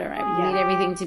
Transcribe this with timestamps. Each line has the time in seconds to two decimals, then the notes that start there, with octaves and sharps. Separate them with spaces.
0.17 G#4
0.51 G4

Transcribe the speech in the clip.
or I Yeah. need everything to